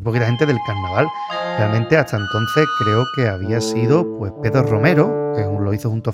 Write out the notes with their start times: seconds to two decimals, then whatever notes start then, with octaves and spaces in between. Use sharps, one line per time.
0.14 G#5 C6
1.30 F3 D#5 F5 D#6 G#6 A#6
2.18 D#6 F#6
3.42 A2
4.37 D3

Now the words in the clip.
poquita gente del carnaval. Realmente hasta entonces creo que había sido pues Pedro Romero, que lo hizo junto a